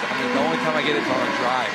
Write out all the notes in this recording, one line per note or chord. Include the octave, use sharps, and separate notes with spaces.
B3
C4
F4
E4
D#4
D4
C#4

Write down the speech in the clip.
I mean, the only time I get it is on a drive.